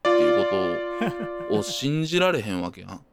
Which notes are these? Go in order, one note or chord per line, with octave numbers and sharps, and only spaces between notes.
F4 D5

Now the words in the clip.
ていうことをを信じられへんわけやん。